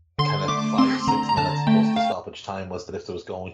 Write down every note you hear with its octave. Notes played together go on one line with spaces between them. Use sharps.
D3 C6
A3 D6
C4 C6
D3 A#5
A#5
D3 A5
A3 G5
F5